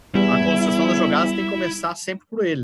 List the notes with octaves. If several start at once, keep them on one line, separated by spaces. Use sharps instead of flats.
E2 G3 E4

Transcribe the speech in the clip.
A hum. construção das jogadas tem que começar sempre por ele.